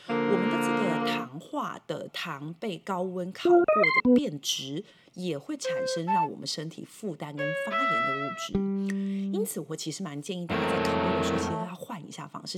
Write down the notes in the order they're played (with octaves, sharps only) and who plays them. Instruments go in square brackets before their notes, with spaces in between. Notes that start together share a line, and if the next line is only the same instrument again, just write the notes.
[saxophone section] D3 F3 A#3
[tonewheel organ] F4
D#5
C6
B3
[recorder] C5
A5
[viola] C#5
E5
[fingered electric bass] G3
[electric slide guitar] F2 G#3 C4 [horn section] D#3 F#3 [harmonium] A3 [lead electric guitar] E4 A#4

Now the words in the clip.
我们的这个糖化的糖被高温烤过的变质，也会产生让我们身体负担跟发炎的物质。因此，我其实蛮建议大家在烤肉的时候，其实要换一下方式。